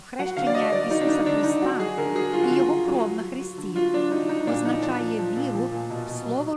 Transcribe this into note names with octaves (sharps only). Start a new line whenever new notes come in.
F#3 F#5
D3 F5
D5
F#3 D#5
F#3 D5
F#3 D#4
D4
F#3 D#4
D3 D4
D3 D#4
F#3 F#4
F#3 G#4
D3 A#4
F#3 G#4
F#3 F4
F#4
D3 F4
D3
F#3
F#3
F#3
F#3
D3
F#3 F4
F#3 D4
F#3 D#4
F#3 D#4
A#2 D4
F3 D#4
F3 D4
F3
F3
A#2
F3
A#2
B2
B2
F#3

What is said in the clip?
хрещення Ісуса Христа і Його кров на Христі означає віру в Слово